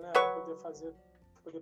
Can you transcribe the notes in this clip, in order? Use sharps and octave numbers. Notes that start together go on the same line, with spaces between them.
F#3 B4 C#5 C#6